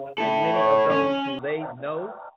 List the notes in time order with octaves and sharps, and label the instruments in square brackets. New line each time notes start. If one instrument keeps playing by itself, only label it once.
[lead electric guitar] E4 A4
[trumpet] C#5
[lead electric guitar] C#4